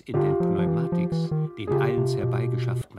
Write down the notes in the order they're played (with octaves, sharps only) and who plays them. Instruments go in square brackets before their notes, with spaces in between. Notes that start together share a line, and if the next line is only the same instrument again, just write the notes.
[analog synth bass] D3 [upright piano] F4 G4
[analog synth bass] F3
F3
E3
F3
E3
D#3
[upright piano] G#4
[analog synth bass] C#3 [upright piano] F4 G4
[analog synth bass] C3
B2